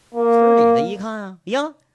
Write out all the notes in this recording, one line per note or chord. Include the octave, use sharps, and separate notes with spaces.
A#3